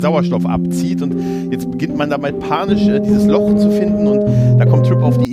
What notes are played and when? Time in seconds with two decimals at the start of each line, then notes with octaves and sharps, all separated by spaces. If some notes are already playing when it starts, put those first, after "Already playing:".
Already playing: F3
0.31 C4
0.71 C4
1.11 G4
1.50 B3
1.89 D4
2.29 G4
2.69 G#3
3.08 G#3
3.48 G#3
3.88 G#3
4.27 B2
4.66 C5
5.06 B3